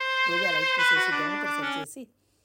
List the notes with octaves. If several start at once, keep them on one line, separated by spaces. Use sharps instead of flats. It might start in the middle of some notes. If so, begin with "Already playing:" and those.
Already playing: C5
B4
F#4
D4
D4
D4
C#4